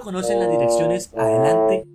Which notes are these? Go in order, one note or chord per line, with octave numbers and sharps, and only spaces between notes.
A#2
A2